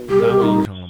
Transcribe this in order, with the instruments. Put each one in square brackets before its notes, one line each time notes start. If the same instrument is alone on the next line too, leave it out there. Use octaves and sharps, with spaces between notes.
[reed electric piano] C2 C3 G3 [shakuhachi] G4
[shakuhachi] A#4
G4
[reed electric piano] C3 G3 [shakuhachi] D#4